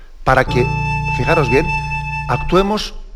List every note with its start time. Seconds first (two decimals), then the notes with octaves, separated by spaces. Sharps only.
0.47 A#1 D3 A5